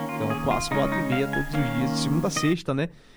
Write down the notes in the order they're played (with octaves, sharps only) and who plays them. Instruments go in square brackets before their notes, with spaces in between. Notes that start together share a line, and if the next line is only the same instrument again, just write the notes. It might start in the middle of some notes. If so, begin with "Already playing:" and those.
Already playing: [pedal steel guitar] D#3 A#3 C#4
F4
G#4
F4
C#3 G#3 C#4 D#4
D#4
F5
G#5
D#3 A#3 C#4 F5
D#3 D#5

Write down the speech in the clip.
Então, às quatro e meia, todos os dias, de segunda a sexta, né?